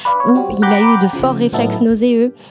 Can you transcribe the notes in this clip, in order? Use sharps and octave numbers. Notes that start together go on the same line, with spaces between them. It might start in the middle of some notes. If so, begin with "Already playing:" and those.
B4 D5 F5
C#5
G3 C4 F#4
F#5 G5 A#5 B5 D6 G6
C#3 F3
A2 F#3 B3 D#4 E4 A4